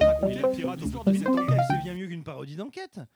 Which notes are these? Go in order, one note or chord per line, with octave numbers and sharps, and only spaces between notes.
D2 D#5
G3
C4
C3
D2
G3
C4 C5
D5
C3 D#5
F5
D2 G5